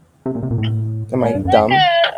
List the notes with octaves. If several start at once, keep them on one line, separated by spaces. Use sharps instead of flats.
C3
A#2
C3
A#2
A2
A2
G2
F#2